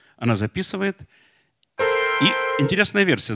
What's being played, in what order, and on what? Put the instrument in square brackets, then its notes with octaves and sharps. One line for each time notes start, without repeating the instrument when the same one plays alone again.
[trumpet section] E4 G5 C6 [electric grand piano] A4 A#4 C5